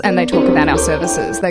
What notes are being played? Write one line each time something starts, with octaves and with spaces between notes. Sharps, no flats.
B3 A#4 D5
C4 D4 E4 G4 A#4 C5
D2
A4 A#4 C5 C#5 D6 G6
E4 G5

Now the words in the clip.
and they talk about our services. They